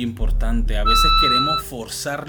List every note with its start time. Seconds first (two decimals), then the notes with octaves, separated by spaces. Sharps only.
0.20 D1
0.85 E6